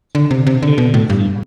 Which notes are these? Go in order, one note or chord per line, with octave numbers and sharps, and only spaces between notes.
D3
C3
C3
D3
B2
A2
G2